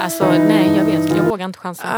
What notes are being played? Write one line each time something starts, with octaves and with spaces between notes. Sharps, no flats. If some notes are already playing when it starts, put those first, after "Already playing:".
Already playing: E4
E3 D#4
G2
E3 F4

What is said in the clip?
Alltså, nej, jag vet. Jag vågar inte chansa.